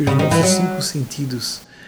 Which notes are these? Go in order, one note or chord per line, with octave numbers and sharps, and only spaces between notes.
C#3
D#3
E3
F#3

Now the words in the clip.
os nossos cinco sentidos